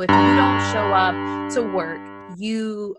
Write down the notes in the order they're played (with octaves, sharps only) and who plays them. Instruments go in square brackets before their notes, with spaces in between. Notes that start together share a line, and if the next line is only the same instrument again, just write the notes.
[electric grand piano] G2 A#5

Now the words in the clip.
if you don't show up to work, you